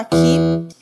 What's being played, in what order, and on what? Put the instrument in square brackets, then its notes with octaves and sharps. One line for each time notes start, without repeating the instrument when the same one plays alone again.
[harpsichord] E2